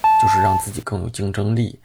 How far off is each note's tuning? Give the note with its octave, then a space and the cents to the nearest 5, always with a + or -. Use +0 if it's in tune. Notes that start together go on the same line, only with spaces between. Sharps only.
A5 -10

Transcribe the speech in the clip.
就是让自己更有竞争力。